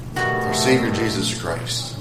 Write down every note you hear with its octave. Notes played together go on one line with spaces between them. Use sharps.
D#3 G3 A3 B3 F#4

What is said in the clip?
our Savior Jesus Christ.